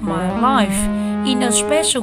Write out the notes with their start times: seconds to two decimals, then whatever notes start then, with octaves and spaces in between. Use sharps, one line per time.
0.07 E3
0.20 F#3
0.30 G3
0.36 A#3
0.42 A3
0.54 G#3
0.66 G3
0.77 G#3